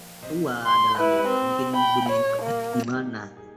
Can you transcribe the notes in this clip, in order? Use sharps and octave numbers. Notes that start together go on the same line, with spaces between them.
C6
E4 B4
C4
G5 B5
C#5
A#3